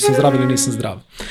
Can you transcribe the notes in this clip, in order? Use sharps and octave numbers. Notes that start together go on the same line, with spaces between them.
G#4
C5
C#4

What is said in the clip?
sam zdrav ili nisam zdrav.